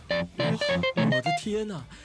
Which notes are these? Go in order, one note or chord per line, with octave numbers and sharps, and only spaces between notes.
F2 D5
C3 E3 A3 D5
D5
F2 C#5
C5
C3 E3 A3 C#5
D#5
F5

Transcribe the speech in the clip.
：“哇，我的天哪！